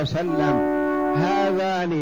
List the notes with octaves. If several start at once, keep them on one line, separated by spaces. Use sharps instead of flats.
D4 F#4